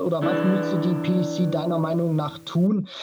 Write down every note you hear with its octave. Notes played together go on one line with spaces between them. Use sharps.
E3 D4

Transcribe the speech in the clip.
Oder was müsste die PDC deiner Meinung nach tun?